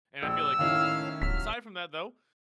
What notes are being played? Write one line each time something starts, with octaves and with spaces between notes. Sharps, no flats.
A#1 E6
A2 D#3 C#4 E4 F5 F6
D1 F#3 F6 B6